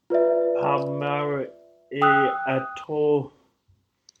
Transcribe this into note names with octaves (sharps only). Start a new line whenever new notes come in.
F4 B4 D5 E5
G5 D#6 E6 F#6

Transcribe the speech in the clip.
Palmyra Atoll,